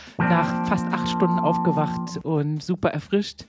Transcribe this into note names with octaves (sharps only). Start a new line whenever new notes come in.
F3 A#3 C4 D4